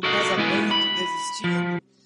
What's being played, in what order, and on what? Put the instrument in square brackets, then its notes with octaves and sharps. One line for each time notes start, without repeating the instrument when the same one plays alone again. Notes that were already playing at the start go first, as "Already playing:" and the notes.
[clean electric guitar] F#4 A4 A#4 D#5 F5 F#5
G#3 B3 E4 G#5
B5
F3